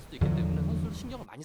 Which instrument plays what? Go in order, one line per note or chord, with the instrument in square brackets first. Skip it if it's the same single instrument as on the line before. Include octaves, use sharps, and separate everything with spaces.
[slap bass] E2 D3 F3 F#3